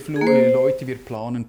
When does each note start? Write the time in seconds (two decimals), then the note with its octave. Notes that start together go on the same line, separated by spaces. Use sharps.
0.16 G#4
0.21 A#3
0.27 C5